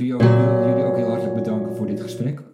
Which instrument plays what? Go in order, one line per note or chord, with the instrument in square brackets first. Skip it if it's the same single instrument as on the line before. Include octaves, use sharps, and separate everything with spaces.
[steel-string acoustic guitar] A#2 F#3